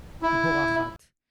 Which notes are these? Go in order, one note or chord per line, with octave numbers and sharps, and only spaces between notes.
E4